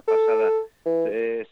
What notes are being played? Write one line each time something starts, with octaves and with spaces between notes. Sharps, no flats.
A4
E3